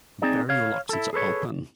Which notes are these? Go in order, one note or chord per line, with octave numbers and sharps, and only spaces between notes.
C4 D#4 G#4 D5
C#5 F5
E4 A4
G#4 A4 B4 C#5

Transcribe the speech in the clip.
very reluctant to open.